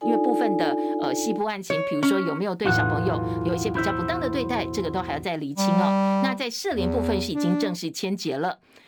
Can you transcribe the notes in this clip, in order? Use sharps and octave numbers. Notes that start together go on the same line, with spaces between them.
D4 D#4 F4 A4 D5 G#5
C#5
C#4
B1 E2 A2 F4 F#5
E4 C5 E5
G3
E2
D4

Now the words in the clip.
因为部分的呃细部案情，比如说有没有对小朋友有一些比较不当的对待，这个都还要再厘清哦。那在涉林部分是已经正式签结了。